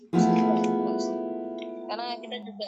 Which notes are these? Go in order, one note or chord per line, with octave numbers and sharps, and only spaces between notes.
G#3 A3 B3 E4 F4 G#4